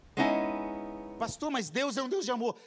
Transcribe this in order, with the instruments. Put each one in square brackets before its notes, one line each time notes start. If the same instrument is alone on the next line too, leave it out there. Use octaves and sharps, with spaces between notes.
[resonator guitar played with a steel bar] G#3 B3 C#4 D#4 E4 G#5